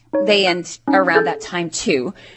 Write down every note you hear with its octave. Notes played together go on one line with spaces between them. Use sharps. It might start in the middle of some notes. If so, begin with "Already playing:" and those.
D#4 C#5
F#6
C#4 D#4
G#4 A4 G6 A6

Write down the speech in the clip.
they end around that time too.